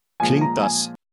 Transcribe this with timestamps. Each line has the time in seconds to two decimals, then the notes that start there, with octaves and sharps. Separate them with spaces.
0.20 A#2 F3 G#3 G#5
0.41 A#5
0.63 G#5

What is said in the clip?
Klingt das?